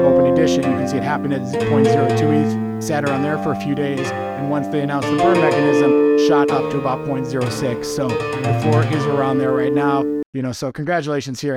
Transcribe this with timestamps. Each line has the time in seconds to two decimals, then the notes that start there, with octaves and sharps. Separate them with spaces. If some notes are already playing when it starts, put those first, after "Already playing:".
Already playing: F2 F3
0.63 G2 G3
1.53 A#3
1.60 A2 A3
1.84 A#2 A#3
2.09 A2 A3
3.06 G2 G3
3.97 F3
4.04 G2 G3
5.02 D3 D4
5.18 F3 F4
5.35 D#3 D#4
5.51 D3 D4
6.48 D#2 D#3
7.41 C3
7.46 D2 D3
8.09 D#3
8.20 D3
8.33 C3
8.44 A#2
8.62 A2
8.72 A#2
8.82 C3
8.93 D2 D3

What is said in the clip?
open edition. You can see it happened at 0.02 ETH, sat around there for a few days. And once they announced the burn mechanism, shot up to about 0.06. So the floor is around there right now. You know, so congratulations here.